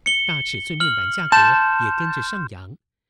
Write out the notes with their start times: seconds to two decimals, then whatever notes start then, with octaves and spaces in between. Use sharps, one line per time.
0.06 C#7 G7
0.80 F6 F#7
1.32 A5 C6 G6 E7